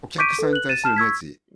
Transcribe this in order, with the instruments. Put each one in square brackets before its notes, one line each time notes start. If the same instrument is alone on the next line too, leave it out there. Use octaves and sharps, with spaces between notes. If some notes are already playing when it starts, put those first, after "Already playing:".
[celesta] C#6 D6 G6 B6 D7 D#7
A4 B4
F#6 F#7
A6 D#7 E7
A5 F6 E7
C#6 E6 G#6 B6